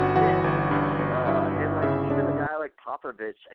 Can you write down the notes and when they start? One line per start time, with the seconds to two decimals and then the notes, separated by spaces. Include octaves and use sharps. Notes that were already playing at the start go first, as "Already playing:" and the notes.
Already playing: G1 G2 C#4 F#4 F#5
0.16 E3 F#4 F#5
0.44 G1
0.71 G2
0.99 G1
1.27 G2 E4 E5
1.56 G1
1.82 C#3 E4 E5
2.10 C#3 D4 D5